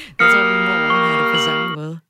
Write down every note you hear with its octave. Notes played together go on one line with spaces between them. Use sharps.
G3 A#3 D#6 F6 C#7
C#6
F#7